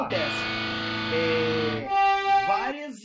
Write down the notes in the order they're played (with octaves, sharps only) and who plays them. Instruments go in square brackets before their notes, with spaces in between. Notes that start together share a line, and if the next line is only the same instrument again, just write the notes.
[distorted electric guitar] A2 B3
[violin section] G4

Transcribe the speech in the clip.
acontece. É, várias